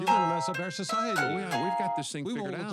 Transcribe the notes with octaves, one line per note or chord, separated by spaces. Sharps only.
C5 E5 G#5 A#5
C5
E5
A4 F#5 F6 F#6
D#4 G#4 F5 G#5